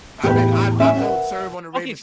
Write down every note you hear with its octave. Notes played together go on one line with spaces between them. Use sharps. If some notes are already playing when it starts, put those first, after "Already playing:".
E2 A2 G4 B4
C#4 E5
A#4 B4 F#5